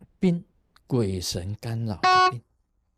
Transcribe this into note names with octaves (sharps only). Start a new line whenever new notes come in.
F#4